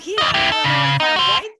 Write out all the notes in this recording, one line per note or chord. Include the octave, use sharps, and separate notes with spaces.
E3 D#5
E4 G4
A4
C#3
D#4
F#4 C5